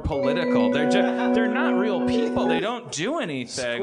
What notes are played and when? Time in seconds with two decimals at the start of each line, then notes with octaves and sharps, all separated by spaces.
0.12 C#5
0.23 B3 B4
0.42 B4
0.48 B3
0.60 C#5
0.72 F#4
0.78 F#5
0.97 F#4
1.20 B3
1.45 F#4
1.69 B3
1.94 B3
2.18 F#4
2.43 F#4 G#5